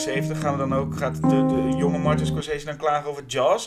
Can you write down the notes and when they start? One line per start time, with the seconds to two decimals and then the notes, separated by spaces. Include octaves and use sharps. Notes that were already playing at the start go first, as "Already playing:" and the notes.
Already playing: D#4
0.15 D#3
0.42 G2
0.69 D#2
0.96 D#3
1.24 D#3 C4
1.52 D#2
1.78 F3
2.05 D#2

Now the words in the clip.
70. Gaan we dan ook, gaat de, de, een jonge Martin Scorsese dan klagen over Jaws